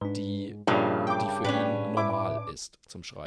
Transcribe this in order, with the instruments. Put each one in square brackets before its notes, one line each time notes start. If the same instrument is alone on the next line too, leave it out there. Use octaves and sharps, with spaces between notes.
[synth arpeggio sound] G#2 [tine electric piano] D4 B4
[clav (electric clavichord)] G2 C#3 [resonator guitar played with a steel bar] A#2 F3 [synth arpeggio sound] D#4 [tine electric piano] A#4 E5
[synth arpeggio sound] G5 D6
[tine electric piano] A2 [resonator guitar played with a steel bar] C#4 D4 B4
[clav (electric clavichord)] E4 [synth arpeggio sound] D6